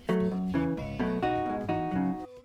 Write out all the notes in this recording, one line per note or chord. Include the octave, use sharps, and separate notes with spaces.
F#3 A3
F#2
C#3 E3
C#2
B2 F#3 A3
C#2 D#4 F#4
B2 G#3
E2 D#4 F#4
C#3 F#3